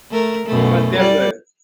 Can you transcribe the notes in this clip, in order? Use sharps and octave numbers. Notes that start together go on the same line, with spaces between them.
A3 A#4
F#2 B2 A3
G3 D5